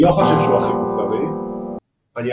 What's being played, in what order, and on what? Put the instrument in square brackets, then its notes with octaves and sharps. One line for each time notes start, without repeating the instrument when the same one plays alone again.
[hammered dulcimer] A#2 F3 G3 B3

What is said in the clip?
לא חושב שהוא הכי מוסרי, אני